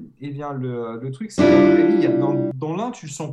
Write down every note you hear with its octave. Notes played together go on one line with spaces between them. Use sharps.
G3 D4 E4 F4